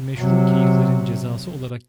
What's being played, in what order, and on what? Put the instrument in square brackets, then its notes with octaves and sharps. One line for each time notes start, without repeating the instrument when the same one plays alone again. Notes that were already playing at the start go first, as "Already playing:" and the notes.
[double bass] C3 F#3